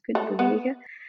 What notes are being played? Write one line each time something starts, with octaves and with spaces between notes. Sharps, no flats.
A3
B3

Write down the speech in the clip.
kunnen bewegen.